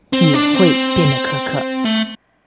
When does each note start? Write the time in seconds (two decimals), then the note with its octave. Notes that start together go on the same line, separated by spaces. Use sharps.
0.13 C4
0.34 D4
0.55 C4
1.85 A3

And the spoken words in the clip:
也会变得苛刻。